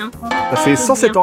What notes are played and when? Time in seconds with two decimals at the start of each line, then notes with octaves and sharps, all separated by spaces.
0.22 A#3
0.31 F3 C4
0.56 D#4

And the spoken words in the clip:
Hein. T'as fait Tout 107 bien.